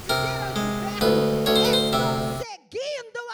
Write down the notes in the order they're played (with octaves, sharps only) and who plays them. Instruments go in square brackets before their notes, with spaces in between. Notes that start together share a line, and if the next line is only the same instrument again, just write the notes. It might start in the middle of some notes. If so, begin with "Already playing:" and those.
[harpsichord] C3 A#4
G#3
D2 B4
D2 C#5
C5
B4
C5
C3 E5